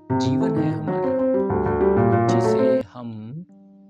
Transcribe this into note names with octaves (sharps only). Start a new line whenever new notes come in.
C3
C3
A3
D#3
D#3
F#3
C4
C4
G3
D2
D2
G3
A#2
A#2
F#3
A3
C4